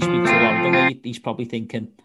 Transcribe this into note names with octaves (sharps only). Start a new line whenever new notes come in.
F3
A3 C4 F4
F3
C4 F4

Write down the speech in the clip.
speak to a lot of them where you, he's probably thinking,